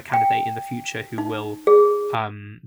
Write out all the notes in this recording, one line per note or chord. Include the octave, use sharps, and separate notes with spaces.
G5
D#4
G#4